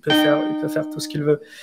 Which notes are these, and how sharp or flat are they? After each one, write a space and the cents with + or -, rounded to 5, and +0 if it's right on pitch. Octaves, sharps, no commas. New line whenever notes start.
D#4 -30 G5 -20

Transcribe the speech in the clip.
peut faire, il peut faire tout ce qu'il veut.